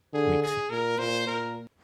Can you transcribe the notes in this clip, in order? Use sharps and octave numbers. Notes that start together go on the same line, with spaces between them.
D3 G#4
G#4
A#2 A#4
A#2 C5
A#2 A#4